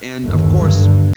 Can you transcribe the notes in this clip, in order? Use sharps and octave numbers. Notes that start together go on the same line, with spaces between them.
G1 D#2
G2 D3